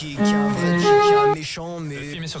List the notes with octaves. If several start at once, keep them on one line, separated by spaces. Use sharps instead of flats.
G#3
F3
G#4